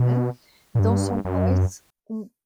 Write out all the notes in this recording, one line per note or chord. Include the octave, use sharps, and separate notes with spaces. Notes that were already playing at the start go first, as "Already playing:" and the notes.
Already playing: B2
A#2
G2
F#2